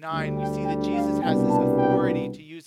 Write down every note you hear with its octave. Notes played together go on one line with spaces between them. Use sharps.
D2 D3 G3
G5
G5
F5
C2 B2 G3 B3 D4 G5
A5
G5